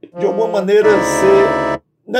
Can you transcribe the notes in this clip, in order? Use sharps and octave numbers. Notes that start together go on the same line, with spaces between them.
F3
D2 C#3 D#4 E4 D5 E5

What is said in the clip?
de alguma maneira, ser. Não